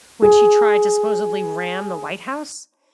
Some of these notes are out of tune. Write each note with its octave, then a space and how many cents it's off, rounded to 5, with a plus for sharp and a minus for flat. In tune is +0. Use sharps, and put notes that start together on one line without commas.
G#4 +10